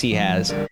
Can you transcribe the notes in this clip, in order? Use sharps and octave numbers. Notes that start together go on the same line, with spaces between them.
G2 F3
D3 G3 A#4 D5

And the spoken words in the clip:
he has.